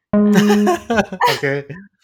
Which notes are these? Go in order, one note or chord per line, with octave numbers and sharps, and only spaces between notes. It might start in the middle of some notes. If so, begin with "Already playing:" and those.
G#3